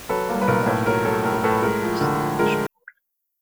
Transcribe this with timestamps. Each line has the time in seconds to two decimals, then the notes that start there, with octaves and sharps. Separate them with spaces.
0.09 F#3 A4 B4
0.29 A#3
0.42 B4
0.47 B1 A#4
0.66 A2
0.86 F#3 A#4
1.05 F#3 A4
1.24 A2 A#4
1.44 A2 A4 B4
1.62 G#3 A#4
1.82 F3
2.01 D3 A#4
2.20 F3
2.39 G#3 A#4